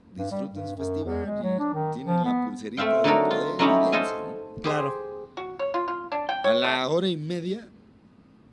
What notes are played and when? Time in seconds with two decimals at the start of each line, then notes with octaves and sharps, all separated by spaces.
0.18 G2
0.31 G3
0.49 G2
0.76 F#2
1.04 E2
1.26 G#3
1.43 F#3
1.59 D4
1.74 D#3
2.05 F3
2.25 B3
2.77 A3 C4 E5 F5 G5
3.04 D3 F#3 A3 D#4 A4 A#4
3.31 F4
3.59 F#3 A3 C#4 D#4 E4 G4
3.92 A4 C5 D#5 F5 G#5
4.64 G4 G#4 C5
5.37 F#4
5.59 C#5
5.74 F4
5.88 F4
6.12 D4
6.29 G5
6.44 C#5
6.64 A3